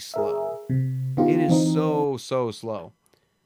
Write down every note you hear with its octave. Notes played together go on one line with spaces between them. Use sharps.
G#4 A#4 E5
C3
D3 B3 D#4 F4 G4
E3 C4 D#4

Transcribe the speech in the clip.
slow. It is so so slow,